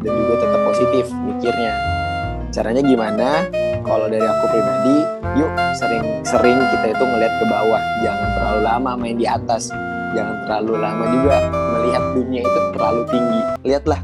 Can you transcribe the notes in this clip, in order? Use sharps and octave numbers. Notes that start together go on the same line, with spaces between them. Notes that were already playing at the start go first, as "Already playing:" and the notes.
B2 D5
G#3
B2
B3
C3 F5
D#3
B3
F#3
A#2 F5
F5
E5
F3 D#5
C#5
A#2 D#5
A3 D#5
D2 E5
C3
A3
F3
C3 F5
F5
D#3
D#5
B3 F5
E5
F5
G#3 F5
E2 F5
B2
E2
G3
B2
G3
B2
A#3
F2 F5
C3
G#3
E3
C3 E5
D#5
E3
D5
C3
G#3
F#2 D5
D#3 D5
D#5
B3 E5